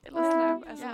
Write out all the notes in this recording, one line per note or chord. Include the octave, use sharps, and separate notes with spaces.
E4